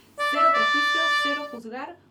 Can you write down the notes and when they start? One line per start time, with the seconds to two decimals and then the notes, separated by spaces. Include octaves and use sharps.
0.19 D5
0.36 E5
0.54 D5